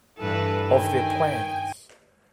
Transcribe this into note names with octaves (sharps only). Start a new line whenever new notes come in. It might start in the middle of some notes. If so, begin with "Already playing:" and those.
G2 E3 A4 B4
D#3 G5 G#5